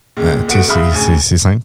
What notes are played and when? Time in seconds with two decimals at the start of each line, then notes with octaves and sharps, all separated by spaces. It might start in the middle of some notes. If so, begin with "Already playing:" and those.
0.17 C#2 A#2 G#3
0.48 F1 A3 B3 F#4 C#7 D7
0.68 C2 G#3 E5 F5 B5 D#6
0.91 A1 D2 C#3 G#5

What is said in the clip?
Euh, tu sais, c'est- simple.